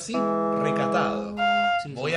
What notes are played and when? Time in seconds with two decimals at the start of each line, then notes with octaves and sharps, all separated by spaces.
0.14 E3 G#3
1.38 F5